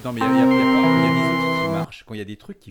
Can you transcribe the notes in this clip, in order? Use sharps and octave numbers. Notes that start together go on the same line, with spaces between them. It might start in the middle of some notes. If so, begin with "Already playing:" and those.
C3 C4 A#4
C6
E3